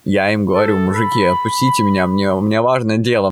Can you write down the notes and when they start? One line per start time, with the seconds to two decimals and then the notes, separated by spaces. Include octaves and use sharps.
0.54 A4
0.96 B5